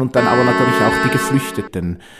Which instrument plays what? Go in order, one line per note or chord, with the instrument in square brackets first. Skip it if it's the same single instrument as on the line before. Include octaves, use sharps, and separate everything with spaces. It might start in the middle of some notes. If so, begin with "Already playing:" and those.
[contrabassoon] F#2 [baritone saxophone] A3